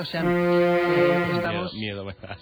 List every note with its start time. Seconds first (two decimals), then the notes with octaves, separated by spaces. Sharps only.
0.18 F3